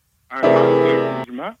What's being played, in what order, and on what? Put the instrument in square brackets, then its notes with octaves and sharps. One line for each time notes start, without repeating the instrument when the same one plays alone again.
[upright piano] C3 A3 [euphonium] E3 [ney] G#4 [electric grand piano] A#4 D5 E5